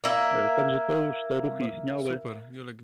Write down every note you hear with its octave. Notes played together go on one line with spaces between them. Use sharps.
A#3 E4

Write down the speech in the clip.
E, także to już te ruchy istniały. Super, Jolek,